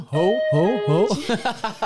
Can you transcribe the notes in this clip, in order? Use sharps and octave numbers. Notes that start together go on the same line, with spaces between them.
D#5
G#4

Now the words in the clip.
Ho, ho, ho.